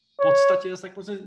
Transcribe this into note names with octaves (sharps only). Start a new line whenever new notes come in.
C#5